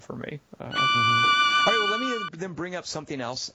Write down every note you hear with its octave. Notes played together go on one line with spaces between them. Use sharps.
D6 F#6